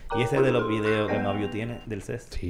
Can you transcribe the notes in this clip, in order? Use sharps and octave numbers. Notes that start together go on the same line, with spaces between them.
A#4 G5 A#5 D6
D4 E4 G4 G#4
A4 C6
C6 C#6 E6 F#6 G6 C7
F#3 B3 B4 F#5 G6 A#6
F7